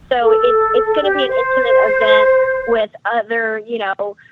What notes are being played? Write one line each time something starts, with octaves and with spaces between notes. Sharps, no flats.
A4
G4
C5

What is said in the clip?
So it's it's going to be an intimate event with other, you know,